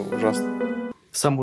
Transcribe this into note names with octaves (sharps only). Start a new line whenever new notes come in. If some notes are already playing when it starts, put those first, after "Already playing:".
Already playing: G3
B3 B4
G#3
A#3 B4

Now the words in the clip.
ужасное. Самое